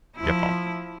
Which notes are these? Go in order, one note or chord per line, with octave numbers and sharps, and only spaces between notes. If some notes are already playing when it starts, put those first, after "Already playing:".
F3 E4